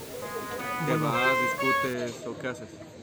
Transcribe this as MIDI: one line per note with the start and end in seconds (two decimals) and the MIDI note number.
0.21 0.53 56
0.58 1.06 59
1.13 1.52 72
1.58 1.82 73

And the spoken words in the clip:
¿Te vas, discutes o qué haces?